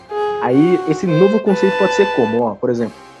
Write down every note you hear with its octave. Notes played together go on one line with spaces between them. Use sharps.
G#4
F#4
C5
B4 A5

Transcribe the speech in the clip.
Aí, esse novo conceito pode ser como? Ó, por exemplo,